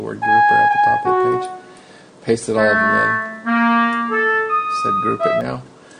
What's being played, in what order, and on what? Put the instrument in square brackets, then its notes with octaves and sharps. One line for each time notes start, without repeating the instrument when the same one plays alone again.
[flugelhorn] G#5
G#5
F#4
[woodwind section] A3
A#3
A4
D#6
E5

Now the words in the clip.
word Grouper at the top of the page. Pasted all of them in. Said group it now.